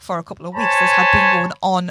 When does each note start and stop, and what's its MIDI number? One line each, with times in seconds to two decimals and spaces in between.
0.55 1.48 72
0.55 1.48 73
0.55 1.48 80
0.55 1.48 81
0.55 1.48 83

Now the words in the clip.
for a couple of weeks. This had been going on